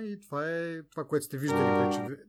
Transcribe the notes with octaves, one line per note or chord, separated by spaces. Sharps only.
G2 D4 F#4 A#4 G5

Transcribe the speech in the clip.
и това е това, което сте виждали вече